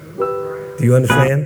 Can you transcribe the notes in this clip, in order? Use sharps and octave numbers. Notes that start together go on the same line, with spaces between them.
G4 B4 E6
B1 G#4 B4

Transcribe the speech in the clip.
Do you understand?